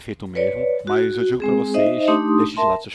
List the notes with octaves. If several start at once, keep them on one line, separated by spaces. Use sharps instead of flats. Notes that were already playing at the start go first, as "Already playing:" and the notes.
B4 C#5 D5
F#4
G#3 C4 G#4
D#4 C5 D#5 E5
A3 D4 D#4 G4 C6 D#6
A#4 E5 A5 C6